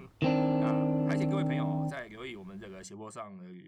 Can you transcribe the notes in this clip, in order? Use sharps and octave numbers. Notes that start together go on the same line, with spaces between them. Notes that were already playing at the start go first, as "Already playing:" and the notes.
D#3 C4 D4